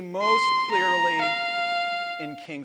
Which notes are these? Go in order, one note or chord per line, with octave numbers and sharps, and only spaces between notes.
C6
A#5
F5